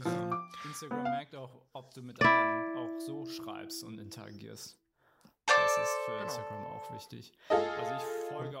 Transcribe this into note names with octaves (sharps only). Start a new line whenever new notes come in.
F3
D6
B3
F5
E4 D5
A4 C5 D5 D6
F4 G#4 A4 D#5